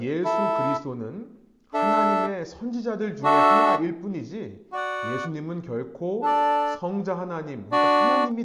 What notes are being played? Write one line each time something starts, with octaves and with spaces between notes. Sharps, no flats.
E4 A4 E5
D4 A4 E5
D4 F#4 A4 E5
F#4 D5 F#5
D4 A4 D5
D4 F#4 D5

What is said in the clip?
예수 그리스도는 하나님의 선지자들 중에 하나일 뿐이지 예수님은 결코 성자 하나님, 그러니까 하나님이